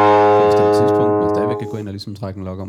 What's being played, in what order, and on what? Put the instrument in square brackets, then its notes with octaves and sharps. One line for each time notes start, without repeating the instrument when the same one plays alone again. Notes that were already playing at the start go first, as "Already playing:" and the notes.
Already playing: [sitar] G#2